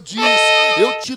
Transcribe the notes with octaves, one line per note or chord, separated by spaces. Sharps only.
A4 D#5